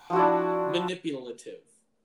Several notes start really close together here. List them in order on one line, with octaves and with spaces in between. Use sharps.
F3 F#4 E4 D4